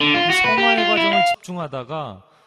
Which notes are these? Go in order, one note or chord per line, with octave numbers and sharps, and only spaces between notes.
D3
F4
F#4
B4
G4
F4
E4
F5